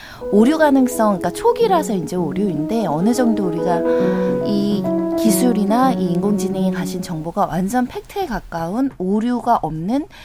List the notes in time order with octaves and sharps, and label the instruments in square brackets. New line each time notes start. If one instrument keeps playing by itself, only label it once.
[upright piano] B3
E4
G#4
G#4
B3
E4
E4
G#4
G#4
B3
F#3
G#4
A#3
A#3
F#3
D#4
D#4
D#4
A#3
A#3
G#4
D#4
D#4
G#4
B3
E4
B3
F#3
B3
C#3
E4
C#3
F#3
E4
E4
E4
F#3
F#4
F#4
C#4
F#3
F#3
F#4
F#3
F#4
F#3
F#4
C#4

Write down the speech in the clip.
오류 가능성, 그러니까 초기라서 이제 오류인데 어느 정도 우리가 이 기술이나 이 인공지능이 가진 정보가 완전 팩트에 가까운 오류가 없는